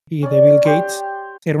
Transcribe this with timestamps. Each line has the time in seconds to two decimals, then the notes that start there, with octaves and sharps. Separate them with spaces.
0.23 C#4 D5
0.65 G4 C6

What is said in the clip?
y de Bill Gates era